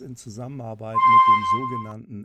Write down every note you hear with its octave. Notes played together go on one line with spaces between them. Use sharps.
C6